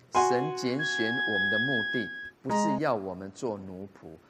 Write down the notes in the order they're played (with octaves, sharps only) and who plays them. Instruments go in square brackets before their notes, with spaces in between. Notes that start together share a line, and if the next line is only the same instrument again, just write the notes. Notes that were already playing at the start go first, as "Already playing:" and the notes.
[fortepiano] F#4 G#5 C6
[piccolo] G#6
[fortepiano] G#3 [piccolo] A#5